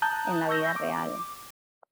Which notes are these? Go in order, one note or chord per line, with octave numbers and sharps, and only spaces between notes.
A5 A#5 D#6 F#6 G6
C#6 E6 G6 A#6
D6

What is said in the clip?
en la vida real.